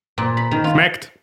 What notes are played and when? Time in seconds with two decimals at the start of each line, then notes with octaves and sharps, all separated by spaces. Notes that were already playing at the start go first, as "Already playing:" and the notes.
0.18 A#2
0.37 B5
0.51 D#3
0.64 F4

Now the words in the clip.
schmeckt.